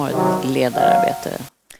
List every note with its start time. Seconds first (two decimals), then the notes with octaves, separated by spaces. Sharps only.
0.10 C3 D#3 F#3
0.74 F#3 F5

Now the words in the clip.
har ett ledararbete.